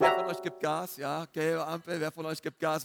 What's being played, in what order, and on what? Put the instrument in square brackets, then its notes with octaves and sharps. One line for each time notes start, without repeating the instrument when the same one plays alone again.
[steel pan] F#4 G4 C#5 E5 F#5 A#5